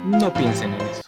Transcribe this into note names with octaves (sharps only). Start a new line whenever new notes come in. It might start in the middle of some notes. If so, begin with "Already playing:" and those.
Already playing: F2
F4 F5
A1 A2 F3 F4 F5
G4 G5
C5 C6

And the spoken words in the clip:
No piensen en eso.